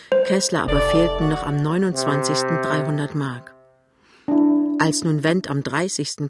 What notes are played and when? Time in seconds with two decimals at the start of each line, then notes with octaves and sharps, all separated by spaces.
0.12 C5
0.68 F1 A4 D5
1.20 F#4
1.93 C3
4.28 D4 E4